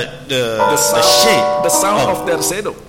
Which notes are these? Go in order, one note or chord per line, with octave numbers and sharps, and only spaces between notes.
A#4 B4 D5 A5
F#4
B3 D#4 D#5 D6
G4